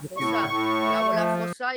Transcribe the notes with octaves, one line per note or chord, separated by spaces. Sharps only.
A2 C#6
A2
A3
F3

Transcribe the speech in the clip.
fosa grabo la fosa